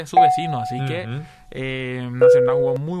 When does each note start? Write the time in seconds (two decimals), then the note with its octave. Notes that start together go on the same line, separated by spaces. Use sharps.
0.17 F#5
2.21 B4